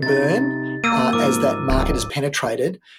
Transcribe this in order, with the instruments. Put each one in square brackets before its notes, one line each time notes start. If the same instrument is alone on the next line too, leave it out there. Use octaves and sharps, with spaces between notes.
[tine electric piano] C3 D#4 [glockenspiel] A6
[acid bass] A#3 [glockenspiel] E6 D#7
[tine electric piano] G#2 F3 A#4 [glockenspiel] D6
[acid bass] D1